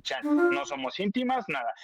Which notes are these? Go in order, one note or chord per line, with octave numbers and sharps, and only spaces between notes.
D4
F4